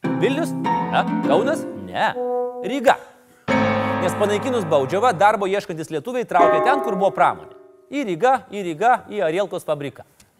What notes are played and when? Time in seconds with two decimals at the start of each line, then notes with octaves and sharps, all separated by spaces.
0.04 C3 E3 C4
0.64 F2 A3 B3 A#5
1.07 A3 D4
1.23 A2 C3 D4 F4 C5
2.15 B3
3.48 G#1 A3 C4 C#5 A#5 C#7
6.39 D4 F#4 G4 D#5 E5 D#6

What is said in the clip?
Vilnius? Ne. Kaunas? Ne. Ryga. Nes panaikinus baudžiavą, darbo ieškantis lietuviai traukė ten, kur buvo pramonė. Į Rygą, į Rygą, į Arielkos fabriką.